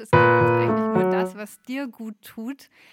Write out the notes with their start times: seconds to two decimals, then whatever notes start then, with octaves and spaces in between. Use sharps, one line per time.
0.13 A#2 B4
0.40 A#2
0.68 A3
0.95 F#3